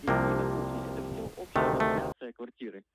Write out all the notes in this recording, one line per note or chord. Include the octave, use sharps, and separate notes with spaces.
C2 C3 F3 A#3
D2 C3 D#3 A3
A3